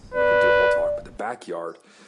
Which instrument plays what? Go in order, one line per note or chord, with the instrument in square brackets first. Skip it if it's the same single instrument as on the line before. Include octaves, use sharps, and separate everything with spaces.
[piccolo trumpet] B4 [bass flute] D5